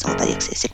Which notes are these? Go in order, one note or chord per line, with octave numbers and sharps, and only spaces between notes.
F#1